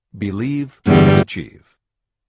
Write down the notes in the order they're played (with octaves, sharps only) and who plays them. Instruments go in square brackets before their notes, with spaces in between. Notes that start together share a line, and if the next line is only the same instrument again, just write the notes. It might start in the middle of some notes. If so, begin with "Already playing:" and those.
[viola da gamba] E2 G3 [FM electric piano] G2 D3